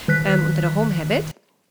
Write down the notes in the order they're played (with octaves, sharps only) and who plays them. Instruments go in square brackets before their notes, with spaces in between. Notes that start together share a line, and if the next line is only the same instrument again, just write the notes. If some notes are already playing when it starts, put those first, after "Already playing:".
[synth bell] D#3 F#6 B6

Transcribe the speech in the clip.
ähm, unter der Home Habit.